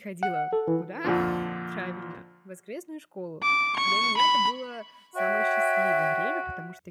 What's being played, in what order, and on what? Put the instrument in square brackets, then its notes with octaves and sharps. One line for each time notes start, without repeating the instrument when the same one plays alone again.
[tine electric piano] F#5
A4
E3
[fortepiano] F2 A#2 D3 F3
[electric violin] D6
C#6
B5
[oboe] F#4 [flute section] C#5 E5 G5